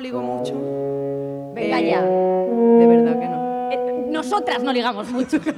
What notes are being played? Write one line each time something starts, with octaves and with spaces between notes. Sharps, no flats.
B2
C#3
E3
F#3
A#3
B3
B3